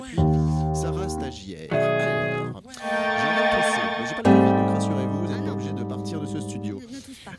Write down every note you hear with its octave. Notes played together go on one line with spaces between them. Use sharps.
D#2
B2 D#3 F#3 G#4 D5 E5
A3 A#3 D#5 G5 C#6 A6
G#2 G3 A3 C4